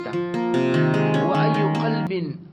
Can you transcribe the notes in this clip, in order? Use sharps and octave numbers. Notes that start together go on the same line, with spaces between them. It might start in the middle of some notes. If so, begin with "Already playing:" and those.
Already playing: F4
F3
A#3
C3
D#3
G#3
C#4
D#3
D#3
A#3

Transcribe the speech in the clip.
hitam. Wa ayyu qalbin